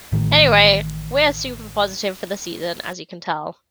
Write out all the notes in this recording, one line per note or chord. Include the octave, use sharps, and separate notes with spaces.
A1 A2 D#3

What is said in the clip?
Anyway, we're super positive for the season, as you can tell.